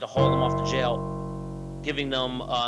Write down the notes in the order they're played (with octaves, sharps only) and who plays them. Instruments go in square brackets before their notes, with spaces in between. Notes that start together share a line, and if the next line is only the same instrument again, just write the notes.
[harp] F#1 E4 E5 C6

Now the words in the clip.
to haul them off to jail, giving them uh,